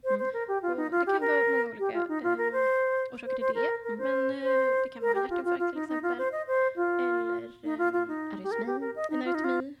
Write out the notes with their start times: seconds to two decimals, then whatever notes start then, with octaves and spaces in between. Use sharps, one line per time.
0.04 C5
0.19 C5
0.33 A#4
0.48 G4
0.62 F4
0.77 D#4
0.91 F4
1.07 G4
1.21 A#4
1.79 G4
1.94 F4
2.09 D#4
2.23 F4
2.38 A#4
2.52 C5
3.26 C5
3.40 C5
3.55 A#4
3.84 A#4
3.98 C5
4.42 C5
5.01 A#4
5.15 G4
5.30 F4
5.45 F4
5.59 F4
5.74 D#4
5.89 D#4
6.03 F4
6.18 C5
6.32 D#5
6.47 C5
6.76 F4
7.64 D#4
7.78 F4
7.93 F4
8.08 D#4
8.43 G4
8.52 A#4
8.67 G4
8.80 A#4
8.96 D#5
9.10 D#4
9.25 F4
9.35 D#4
9.44 F4